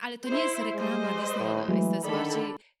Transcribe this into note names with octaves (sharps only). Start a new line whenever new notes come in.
E4 C5
G3 G#3 C5 D#5
A2
E3 F#3 G#3 A3
D3 D#3 A4 D5 B5